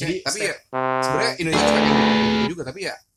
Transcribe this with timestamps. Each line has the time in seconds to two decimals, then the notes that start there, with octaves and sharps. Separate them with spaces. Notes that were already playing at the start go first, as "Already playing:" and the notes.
0.74 C3
1.53 D2 A3 D4 F#4 G#4 B4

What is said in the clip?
Jadi tapi ya sebenarnya Indonesia tuh pengen bikin kayak gitu juga tapi ya